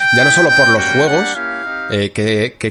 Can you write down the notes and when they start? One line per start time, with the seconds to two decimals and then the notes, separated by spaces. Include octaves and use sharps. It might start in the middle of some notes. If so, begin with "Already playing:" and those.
Already playing: G5
0.18 G#3 B3 E4
0.47 C4 D#4 F#4 G5
0.76 G3 A#3 C#4 F#4 G5
1.06 G3 A#3 D4 G4 F#5
1.34 A#3 C#4 E4 G4 F5
1.64 C4 D#4 G4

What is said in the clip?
ya no solo por los juegos, eh, que, que,